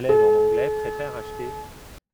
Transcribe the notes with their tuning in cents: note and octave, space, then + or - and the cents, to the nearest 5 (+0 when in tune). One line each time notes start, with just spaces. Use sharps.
A4 -45